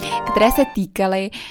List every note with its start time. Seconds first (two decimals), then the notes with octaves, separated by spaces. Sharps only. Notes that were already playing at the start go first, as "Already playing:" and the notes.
Already playing: D3 G3 A#3 F4
0.11 A#5
0.26 C6
0.41 G5
0.55 A5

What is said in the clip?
které se týkaly